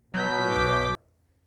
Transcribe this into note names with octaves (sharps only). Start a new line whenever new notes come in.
B2 F#3 G6 B6
B1 D6